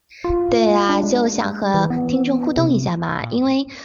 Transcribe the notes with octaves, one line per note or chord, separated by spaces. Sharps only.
F4
D4
G#3
E3
B3
C3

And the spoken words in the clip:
对啊，就想和听众互动一下嘛，因为